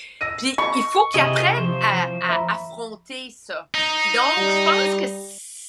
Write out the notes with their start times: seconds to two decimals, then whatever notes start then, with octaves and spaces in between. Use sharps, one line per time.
0.21 E6 A#6 D#7
0.58 C#6
1.14 C3 E4 G#4 D#5
1.58 F3 C5
2.29 E5 A#5 B5
3.75 D#4
4.37 G3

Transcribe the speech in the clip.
puis il faut qu'ils apprennent à, à affronter ça. Puis donc, je pense que